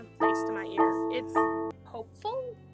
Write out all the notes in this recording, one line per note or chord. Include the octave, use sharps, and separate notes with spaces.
E4 A4 E5 A5 C#6
E4 A4 E5 A5 C#6
E4 A4 E5 A5 C#6